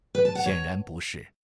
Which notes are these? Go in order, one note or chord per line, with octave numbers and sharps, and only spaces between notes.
B4
A5
F#5
C#5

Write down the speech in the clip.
显然不是，